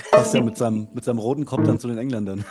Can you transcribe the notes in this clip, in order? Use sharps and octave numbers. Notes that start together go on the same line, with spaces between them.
A3 D#5
A2 D#3